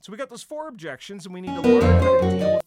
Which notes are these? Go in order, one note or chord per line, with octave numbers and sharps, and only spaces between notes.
C#4
B3 A#4 B4
F2 D3 F3 F4
C#4 C5
F#2 F#4
D5 D#5